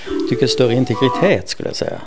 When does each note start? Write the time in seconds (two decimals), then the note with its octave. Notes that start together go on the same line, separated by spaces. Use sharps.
0.06 D4 E4 F#4 G4
0.31 A4
0.67 F#5
0.92 B4 F#5 B5 C#6 D6
1.12 B3 C#4 D#4 B4 F5 F#5